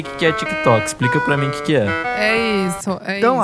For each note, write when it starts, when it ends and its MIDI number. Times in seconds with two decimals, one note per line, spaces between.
0.04 0.21 49
0.25 0.43 57
0.45 0.92 63
1.03 1.34 71
1.37 1.67 50
1.87 2.01 52
2.04 2.26 59
2.28 2.78 55